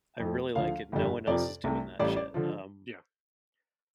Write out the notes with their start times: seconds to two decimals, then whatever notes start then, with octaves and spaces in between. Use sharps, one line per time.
0.20 F2 F3 A3
0.55 D2 D3 F3 F5
0.92 G1 F2 D3 G3
1.27 F2 C3 F3 D5
1.64 C2 C3 A3
1.99 A1 A2 G3 D5
2.16 D5
2.34 D3 F3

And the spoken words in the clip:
I really like it. No one else is doing that shit. Um, Yeah.